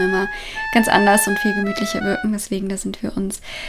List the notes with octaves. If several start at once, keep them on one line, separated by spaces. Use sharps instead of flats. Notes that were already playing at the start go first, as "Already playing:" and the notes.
Already playing: G#5
A5
A5
G#5
E5
F#5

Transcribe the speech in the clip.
immer ganz anders und viel gemütlicher wirken. Deswegen, da sind wir uns